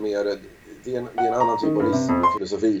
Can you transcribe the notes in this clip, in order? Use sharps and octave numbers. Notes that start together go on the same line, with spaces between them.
F#5
A#5
D#3
G2
C3
F2
C6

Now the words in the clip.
mer, det är en, det är en annan typ av filosofi.